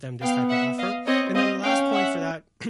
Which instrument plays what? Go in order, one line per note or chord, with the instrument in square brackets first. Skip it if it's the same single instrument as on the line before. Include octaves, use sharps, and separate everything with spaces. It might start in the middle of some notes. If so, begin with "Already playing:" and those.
[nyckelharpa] B3 [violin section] F5 G5
[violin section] E5 F#5
D#5 F5
[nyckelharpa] C4 [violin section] C#5 D#5
[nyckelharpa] C4 [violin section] D#5 F5
[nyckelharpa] C#4 [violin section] F5 G5
[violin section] E5 F#5